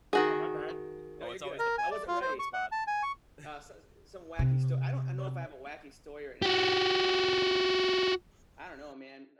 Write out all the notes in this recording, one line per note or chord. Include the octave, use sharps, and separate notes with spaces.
D#3 F#4 G#4
A#4
G#5
D5
F4
C5
C#6
F#5
A5
G#5
C#6
C3
F#4 G4